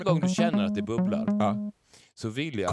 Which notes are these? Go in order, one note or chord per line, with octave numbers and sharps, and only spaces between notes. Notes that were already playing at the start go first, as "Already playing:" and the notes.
E3
F#3
A3
G#3
F#3
G#3
A3
G#3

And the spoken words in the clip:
gång du känner att det bubblar Ja. så vill jag...